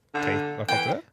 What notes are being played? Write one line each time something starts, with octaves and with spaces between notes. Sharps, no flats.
D3
E3 G5